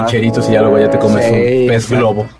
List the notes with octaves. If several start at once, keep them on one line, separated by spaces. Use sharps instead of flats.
G#2 E3 A3 C#4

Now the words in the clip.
rancheritos y ya luego ya te comes Sí, un pez globo.